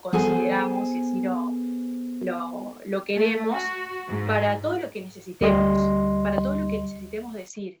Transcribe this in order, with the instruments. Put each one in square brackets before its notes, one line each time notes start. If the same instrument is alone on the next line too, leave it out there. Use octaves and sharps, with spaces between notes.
[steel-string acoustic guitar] B3 G#4 A4 C5 G#5
[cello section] A3
F#4
G#2
[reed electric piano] D2 G3 D#5 C6